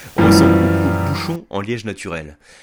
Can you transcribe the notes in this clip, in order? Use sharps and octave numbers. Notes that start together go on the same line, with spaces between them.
F#2 E3 F3 G3